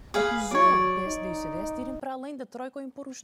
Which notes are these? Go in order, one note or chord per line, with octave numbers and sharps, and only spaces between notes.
G#4 B4 F5
F#3 C#5 D5
D#4